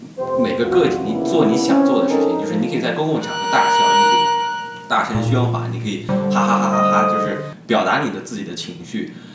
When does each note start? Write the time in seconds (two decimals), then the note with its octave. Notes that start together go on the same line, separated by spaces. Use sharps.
0.18 F2 C3 C4 C5
0.64 C2 F2 F4 F#4
1.04 C#3 E3 A#3 B3 D4 E4
1.68 C4 C#4
2.11 C#4 D#4 A4 A#4
2.49 F3
3.26 A#4 F#6
5.15 A#2
6.09 D3 G3 C5
6.73 D#5